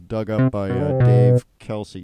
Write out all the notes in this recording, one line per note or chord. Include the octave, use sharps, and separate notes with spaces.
C3
B2
D3
C3
B2